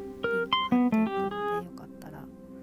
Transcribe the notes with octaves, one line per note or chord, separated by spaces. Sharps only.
A#4
C6
B3
A3
G4
G#4